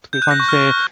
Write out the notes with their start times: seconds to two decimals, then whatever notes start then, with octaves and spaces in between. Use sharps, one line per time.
0.13 G6
0.22 F#6
0.31 A#6
0.40 C#6
0.48 F6